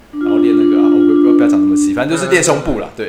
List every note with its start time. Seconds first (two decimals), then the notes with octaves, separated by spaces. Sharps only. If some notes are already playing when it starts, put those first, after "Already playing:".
0.13 D4
0.21 F4
0.29 D4
0.37 F4
0.45 D4
0.53 F4
0.61 D4
0.69 F4
0.76 D4
0.85 F4
0.92 D4
1.01 F4
1.09 D4
1.16 F4
1.25 D4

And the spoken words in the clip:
然后练那个啊，我不不要不要讲那么细，反正就是练胸部啦，对。